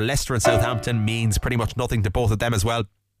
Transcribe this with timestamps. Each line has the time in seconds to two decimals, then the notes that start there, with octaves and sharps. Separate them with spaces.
0.45 D4 F4 F#4 E5 F#5 C6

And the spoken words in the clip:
Leicester and Southampton means pretty much nothing to both of them as well.